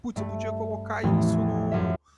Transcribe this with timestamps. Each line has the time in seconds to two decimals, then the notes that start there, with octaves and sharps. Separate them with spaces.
0.16 G2 A3
1.03 A1 E2 E3 F3
1.72 F#2 F3 E5